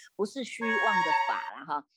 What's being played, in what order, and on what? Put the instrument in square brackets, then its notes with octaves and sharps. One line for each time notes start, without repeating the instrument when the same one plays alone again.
[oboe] C#5 [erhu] A#5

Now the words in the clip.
不是虚妄的法了哈。